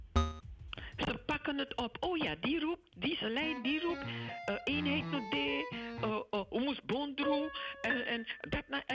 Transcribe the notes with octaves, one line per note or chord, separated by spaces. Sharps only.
D#2 D#6
B3
D#5
C#4
A#2
F5
F2
E3
A4
B4
A#3
A#2
C#5
A6